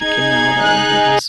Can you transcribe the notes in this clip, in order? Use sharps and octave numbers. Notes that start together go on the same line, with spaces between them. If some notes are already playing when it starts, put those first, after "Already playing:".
Already playing: D#4 G#4 G#6
F#6